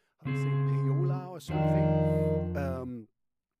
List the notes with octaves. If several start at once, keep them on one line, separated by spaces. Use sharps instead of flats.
C#3 C4 G#4
F2 D#3 F3 D4